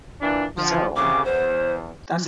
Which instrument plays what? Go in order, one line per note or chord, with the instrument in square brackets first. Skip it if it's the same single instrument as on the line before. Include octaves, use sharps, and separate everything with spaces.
[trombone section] A#2 E3 D4
F3
[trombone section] C2 C#3 [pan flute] D6
[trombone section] E2 [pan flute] C5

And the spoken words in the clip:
Yeah. so that's